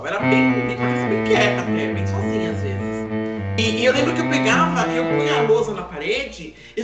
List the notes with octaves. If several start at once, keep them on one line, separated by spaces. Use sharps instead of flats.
C3
B2
B2
A2
B2
A2
G2
A2
G2
A2
A2
G2
A2
B2
C3
F3
E3
D3